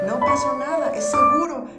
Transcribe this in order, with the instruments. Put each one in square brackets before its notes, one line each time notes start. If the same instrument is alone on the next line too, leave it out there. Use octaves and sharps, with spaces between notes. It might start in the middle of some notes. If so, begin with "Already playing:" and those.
Already playing: [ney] D5
[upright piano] B5
C#6
[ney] E5
D5
C#5
D5
[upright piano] D6